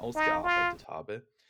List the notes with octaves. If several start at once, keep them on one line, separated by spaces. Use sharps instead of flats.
D#4
F4